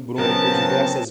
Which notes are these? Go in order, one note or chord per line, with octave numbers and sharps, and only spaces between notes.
C#3 F3 F#3 B3 C4 A#4 A5